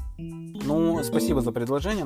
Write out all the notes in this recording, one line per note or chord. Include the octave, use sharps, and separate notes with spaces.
E3
G#3
A#2 G4 A#4 F#6
A3 A#3 E4 C5 D5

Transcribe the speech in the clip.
Ну, спасибо за предложение.